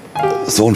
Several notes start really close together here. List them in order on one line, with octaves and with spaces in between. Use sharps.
G#5 F5 G4